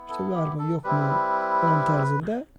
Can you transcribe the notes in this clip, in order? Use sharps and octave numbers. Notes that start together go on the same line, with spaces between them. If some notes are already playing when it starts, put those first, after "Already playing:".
Already playing: B3 E4
A4
G4
A4
G3 C4 E4 B4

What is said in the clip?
İşte var mı yok mu falan tarzında.